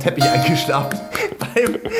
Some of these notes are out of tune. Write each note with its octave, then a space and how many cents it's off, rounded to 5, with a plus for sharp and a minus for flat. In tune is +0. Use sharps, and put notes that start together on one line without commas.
D#4 +0 F5 +0